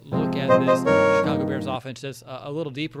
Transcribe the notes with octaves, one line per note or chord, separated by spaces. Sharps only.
C3 F3 G#3 C4
C3 F3 G#3 C4 C5 D#5
C5 D#5
G2 D#3 A#3 D#4 A#4 C#5
G2 D#3 A#3 D#4